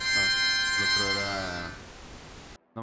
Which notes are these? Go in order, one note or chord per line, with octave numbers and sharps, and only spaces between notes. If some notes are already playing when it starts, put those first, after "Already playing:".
Already playing: C4 F4 G5 C6
A3 D4 G4